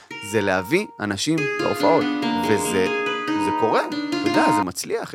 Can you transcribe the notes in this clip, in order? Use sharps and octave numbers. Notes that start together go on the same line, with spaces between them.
A#4
G#4
F4
D4
B3
A#3
G#3
A#3
G#4
B4
D#4
D4
F4
F4
D#4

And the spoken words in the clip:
זה להביא אנשים להופעות. וזה זה קורה. אתה יודע, זה מצליח.